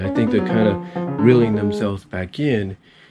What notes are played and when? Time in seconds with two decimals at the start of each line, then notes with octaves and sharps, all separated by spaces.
0.04 C#4
0.15 D4
0.27 B3
0.38 F#3
0.49 F3
0.61 F3
0.96 F3
1.07 C#3
1.18 D3
1.30 D#3
1.41 A3
1.53 G#3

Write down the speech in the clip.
I think they're kind of reeling themselves back in,